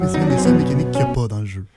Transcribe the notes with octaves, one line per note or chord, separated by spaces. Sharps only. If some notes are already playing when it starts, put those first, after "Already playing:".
Already playing: F#2 F#3
D#4
D4
C#4
C4
B2 B3
C#4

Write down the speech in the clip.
mais c'est une des seules mécaniques qu'il n'y a pas dans le jeu.